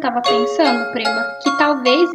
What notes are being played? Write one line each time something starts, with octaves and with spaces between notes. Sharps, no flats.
G#4 C#5 F5 C#6
C#5 F5 G#5 F6
C#5 F5 G#5 F6
F5 C#6 F6
F5 C#6 F6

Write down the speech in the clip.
tava pensando, prima? Que talvez